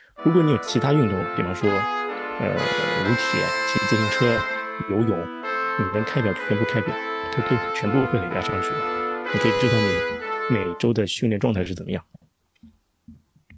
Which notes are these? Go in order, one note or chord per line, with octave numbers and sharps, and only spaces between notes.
G#3 B3 E4 B4 D5
G#3 D4 F4 A4
A3 C4 F4
B3 F4 G#4
G#3 B3 D4 F4 A4
A3 D4 F4 G#4 B4
A3 C4 E4 A4 C5
A3 E4
G#3 C4 E4
A3 E4
B3 E4
A3 C4 E4 A4 C5
G#3 B3 D4 A4 C5
A3 E4 G#4 B4
A3 C4 E4 A4
G#3 C4 F4
B3 F4
G#3 B3 E4 A4
B3 D4 F4
G#3 C4 E4 G#4 B4
B3 E4
G#3 D4 F4 A4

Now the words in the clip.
如果你有其他运动了，比方说，呃，撸铁、骑自行车、游泳，你能开表就全部开表，它都全部会累加上去的。你可以知道你每周的训练状态是怎么样。